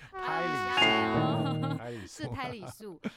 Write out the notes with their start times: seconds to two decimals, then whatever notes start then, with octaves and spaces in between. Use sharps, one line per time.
0.15 F#4
0.77 A2 G#5 C7 F7
1.14 A#2 D#3